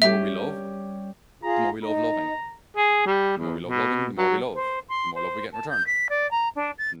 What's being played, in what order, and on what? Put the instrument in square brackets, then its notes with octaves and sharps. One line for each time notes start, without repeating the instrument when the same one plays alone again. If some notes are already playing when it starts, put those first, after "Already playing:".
[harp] G3 C#4 G4 [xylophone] E5
[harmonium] F4 G#4 [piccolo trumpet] A#5
[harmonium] D#4 [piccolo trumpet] A#5
[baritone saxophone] G#4
G3
E2
B2
F#3
[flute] C5
C6
C5
A5
G6
B6
D5
A#5
D4
A6